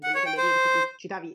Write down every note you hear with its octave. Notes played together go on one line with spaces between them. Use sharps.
F#5
C#5
G5
C5